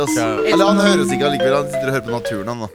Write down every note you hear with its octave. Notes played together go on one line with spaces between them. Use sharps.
D#4
F#4
A4
E4
G3
F4
F#5
F5
C5
E5
A#4
C#5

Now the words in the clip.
ass. Kjære. Eller han hører oss ikke allikevel. Han sitter og hører på naturen. Han, da.